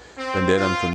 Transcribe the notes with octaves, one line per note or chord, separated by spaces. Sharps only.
C4
F4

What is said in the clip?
wenn der dann von